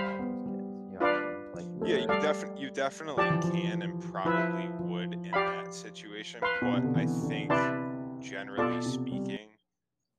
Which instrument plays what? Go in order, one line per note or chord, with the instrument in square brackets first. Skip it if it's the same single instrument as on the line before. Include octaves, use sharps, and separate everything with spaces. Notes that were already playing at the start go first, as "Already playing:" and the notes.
Already playing: [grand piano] G3 [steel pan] C5 F5 B5
[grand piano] B3
G3
[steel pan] D4 F4 B4 D5 F5
[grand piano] F3
A3
[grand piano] G3 [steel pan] A4 D5 F5
[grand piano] F3 [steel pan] G4 D5 A5
[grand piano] E3
F3
[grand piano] F3 [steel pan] E4 B4 E5
[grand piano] F3
[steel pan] G4 D5 F5 B5
B4 F5 C6
[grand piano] B2
C3
D3
E3
D3
[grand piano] C3 [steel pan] E4 B4 D5 A5 C6
[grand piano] B2 [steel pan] F4 A4 D5 A5
[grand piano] C3
G3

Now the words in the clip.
by those kids. You know what I mean? Like yeah you definitely you definitely can and probably would in that situation but i think generally speaking